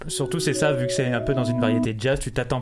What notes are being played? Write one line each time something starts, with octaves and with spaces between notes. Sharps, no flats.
F#4
F#4
D#4
F#4 C#5
F#4
C#5
F#4
D#5
F#4
D#5
D#4 E5
B3
B3
D#4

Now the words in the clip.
Surtout, c'est ça, vu que c'est un peu dans une variété de jazz, tu t'attends